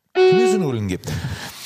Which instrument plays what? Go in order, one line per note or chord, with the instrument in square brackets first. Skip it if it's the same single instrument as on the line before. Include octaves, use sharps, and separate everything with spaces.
[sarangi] F#4